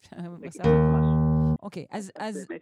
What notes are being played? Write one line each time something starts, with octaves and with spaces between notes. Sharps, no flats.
D#2